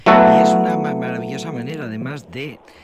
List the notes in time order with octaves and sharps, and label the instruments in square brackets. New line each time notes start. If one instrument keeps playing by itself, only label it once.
[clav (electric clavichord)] F#3 A3 B3 E4 F#4 A4